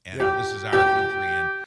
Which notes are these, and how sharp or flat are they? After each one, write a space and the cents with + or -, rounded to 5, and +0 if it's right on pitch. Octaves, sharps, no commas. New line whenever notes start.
G4 -20
G4 -20